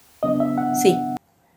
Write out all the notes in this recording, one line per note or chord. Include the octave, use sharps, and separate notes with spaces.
C#3 F#3 B3 D4 D#5
E5
F#5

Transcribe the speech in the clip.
Sí,